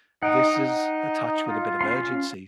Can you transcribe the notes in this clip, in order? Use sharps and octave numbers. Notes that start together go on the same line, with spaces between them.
D#4 F#5 G5
D#4
F4
C#4 F5 C6